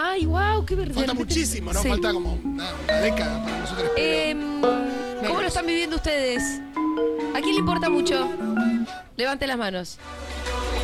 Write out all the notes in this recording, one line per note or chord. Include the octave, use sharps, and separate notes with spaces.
E2
G1
C4
D2
A#1
F4
A#1
C#4
A3 D#5
A#4
B3
B3
C#4
D#4
A#4
D4
D#4
F3
B5
F4
F#4
G#5
A3
A#3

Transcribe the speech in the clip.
Ay, wow, qué verdad. Falta muchísimo, ¿no? Sí. Falta como una, una década para nosotros. pero- Em, ¿Cómo no lo están viviendo ustedes? ¿A quién le importa mucho? Levante las manos.